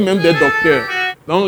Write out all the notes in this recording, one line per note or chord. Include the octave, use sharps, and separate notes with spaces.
G#4
A4
A4
G4
F#4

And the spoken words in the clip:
même des docteurs. Donc